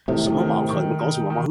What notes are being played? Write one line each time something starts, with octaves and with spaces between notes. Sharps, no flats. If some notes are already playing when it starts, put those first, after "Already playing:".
A2 C3 D#3
D#3
D#3
D#3
D#3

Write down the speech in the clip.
什么盲盒？你们搞什么盲盒？